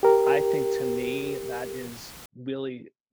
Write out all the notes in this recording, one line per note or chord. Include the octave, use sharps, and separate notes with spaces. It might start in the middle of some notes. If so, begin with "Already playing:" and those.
G4 A#4